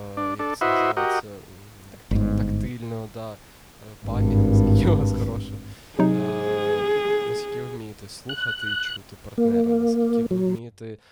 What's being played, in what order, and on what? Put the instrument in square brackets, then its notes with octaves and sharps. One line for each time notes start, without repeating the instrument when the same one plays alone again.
[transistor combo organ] D4
D4 A4
E4 F#4 B4 C5 D#5 E5
F#4 G4 A#4 D#5
[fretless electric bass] G1 G#2
[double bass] G#1 G2
[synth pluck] C3 F#3 D#4 [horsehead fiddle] G#4
[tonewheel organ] F#6
A#3
F#3